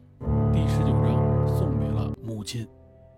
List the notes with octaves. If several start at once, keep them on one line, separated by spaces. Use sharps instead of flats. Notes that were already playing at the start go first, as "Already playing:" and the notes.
D2 A2